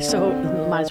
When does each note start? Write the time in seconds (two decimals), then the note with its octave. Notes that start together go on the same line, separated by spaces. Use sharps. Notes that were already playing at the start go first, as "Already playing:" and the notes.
Already playing: D3
0.09 C4
0.27 C4
0.45 D#3 D#4
0.63 D#4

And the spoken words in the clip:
so might as